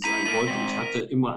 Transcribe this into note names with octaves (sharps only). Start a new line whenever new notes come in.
E4 A#5 B6 D#7
A3 A#4 D#7
G#3 C4
A#4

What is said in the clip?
sein wollte. Ich hatte immer